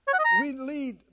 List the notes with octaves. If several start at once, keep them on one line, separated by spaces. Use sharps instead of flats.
C#5
F#5
D#5
A#5